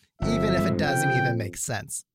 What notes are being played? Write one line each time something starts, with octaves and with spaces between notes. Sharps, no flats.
G1 F2 E5
G2 G3 G#3
C#3 G5